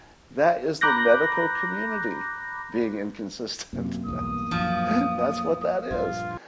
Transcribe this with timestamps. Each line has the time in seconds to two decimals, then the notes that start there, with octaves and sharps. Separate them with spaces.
0.81 A#5 B5 D6 F#6 G6 A#6
3.73 F#2 C3 A#3
4.06 B1 E2 G2 D#6
4.51 A#1 F#2 F3
5.91 A#1 G2 F4 G#6 A6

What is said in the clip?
That is the medical community being inconsistent. That's what that is.